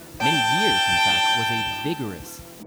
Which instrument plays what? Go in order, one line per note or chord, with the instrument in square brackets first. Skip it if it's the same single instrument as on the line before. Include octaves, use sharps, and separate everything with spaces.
[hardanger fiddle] G5 A5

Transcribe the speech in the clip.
many years in fact, was a vigorous